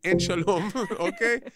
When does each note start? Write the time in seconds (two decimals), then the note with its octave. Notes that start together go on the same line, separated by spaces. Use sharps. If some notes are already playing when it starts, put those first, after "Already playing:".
0.12 D2 C3 F3